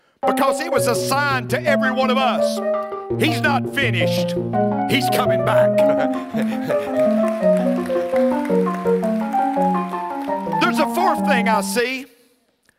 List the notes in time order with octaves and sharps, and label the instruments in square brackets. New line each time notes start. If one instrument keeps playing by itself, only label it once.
[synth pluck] C4 [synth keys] C#5
[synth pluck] C4
[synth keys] C#5
[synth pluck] C4
[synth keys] C#5
[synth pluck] B2
B2
B2
B2
B2
A3
G4
A3
A3
[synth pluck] A3 [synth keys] D5
[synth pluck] G4
[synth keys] D#5
[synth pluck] G4
G4
A#2
A#3
A#2
A#2
A#2
F3
F3
A#2
[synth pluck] G#3 [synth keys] F#5
[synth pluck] C#4
[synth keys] F#5
[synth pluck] B2
[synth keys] F#5
[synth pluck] G#3
[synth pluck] B2 [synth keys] E5
[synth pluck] B2 [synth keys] D5
[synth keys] D#5
[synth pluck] G#3
[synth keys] D#5
[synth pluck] C#4
C4
F4
A3
C4
[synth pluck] G#4 [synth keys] D5
[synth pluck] C4
[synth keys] D#5
[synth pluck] A3
[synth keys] E5
[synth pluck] F4
[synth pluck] F#3 [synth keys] D#5
[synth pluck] B3
[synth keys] C#5
[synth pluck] F4
[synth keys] C5
[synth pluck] F4
[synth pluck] B3 [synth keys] C5
[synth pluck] D4
[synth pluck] F#3 [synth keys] A#4
[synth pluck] F4
[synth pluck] F#3 [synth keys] A#4
[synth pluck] A3
C#4
[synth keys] G5
[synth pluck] C#4
[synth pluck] F#3 [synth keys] G#5
[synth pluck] F4
[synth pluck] F4 [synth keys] A5
[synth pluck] C#4
[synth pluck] G3 [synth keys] A#5
[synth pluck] E3
[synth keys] A5
[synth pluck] A#3
[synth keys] A#5
[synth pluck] A#3
[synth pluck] D#4 [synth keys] G#5
[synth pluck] G3
[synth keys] G#5
[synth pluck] G3
[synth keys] A5
[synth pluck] G3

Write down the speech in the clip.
because it was a sign to every one of us He's not finished, He's coming back. There's a fourth thing I see.